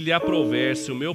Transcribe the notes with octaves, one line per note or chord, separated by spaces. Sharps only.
D#4 A4 C#5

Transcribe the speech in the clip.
lhe aprover, se o meu